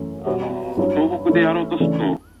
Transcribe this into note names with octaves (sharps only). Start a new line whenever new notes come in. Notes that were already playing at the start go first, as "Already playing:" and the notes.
Already playing: F#2 E3 A3 C#4
B2 G3 B3 F#4 C#5
G2 F#3 C#4 E4
E3 A3 C#4 E4
C#3 E3 A3 D4 A4